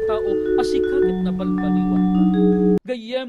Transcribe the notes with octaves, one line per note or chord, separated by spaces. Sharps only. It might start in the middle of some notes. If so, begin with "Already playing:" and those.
Already playing: A4
F#4
D#4
F#4
F#4
F#4
F#3
F#3
D4
F#3
D4
F#3
D#4
G#4
G#4